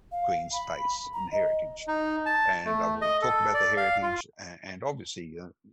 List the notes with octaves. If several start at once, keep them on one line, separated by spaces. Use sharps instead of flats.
F5
B5
A#5
D#5
D#4
A5
A3
D#5
A4
D5
F5
F4